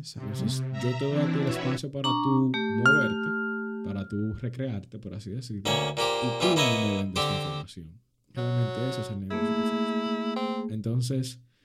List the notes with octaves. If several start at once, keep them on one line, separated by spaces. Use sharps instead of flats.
C3
E5 A#5
E3 C4 D4 E4
F#4 B4 C#5 E5
D4 A#5 C#6
A3 G4
F6
D2 A#3 C#4 C#5
A#2 A#3 G4 C5
A#1 G2 E3 F4 G4
A#3 B3 E4 C#5 D#5 E5
D3 C4 G4 C5
F#3
A3 A#3 E4 G#4
C4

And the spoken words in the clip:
Entonces, yo te doy a ti el espacio para tú moverte, para tú recrearte, por así decirlo, y tú a mí me vendes tu información. Realmente ese es el negocio de Facebook. Entonces,